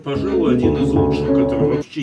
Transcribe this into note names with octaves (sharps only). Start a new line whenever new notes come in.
C#2
A3
B2
D2
C#3
D2
A4
C#4
C#4
D3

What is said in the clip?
пожалуй, один из лучших, который вообще